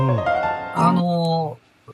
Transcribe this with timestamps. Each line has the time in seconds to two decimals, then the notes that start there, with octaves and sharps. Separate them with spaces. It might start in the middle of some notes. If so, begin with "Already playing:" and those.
Already playing: C4 C5 A#5
0.09 C#5
0.18 D#5
0.26 F5
0.35 F#5
0.43 A5
0.77 C#3 F#3 A#3 C#4 A#5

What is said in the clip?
う、ん。あの、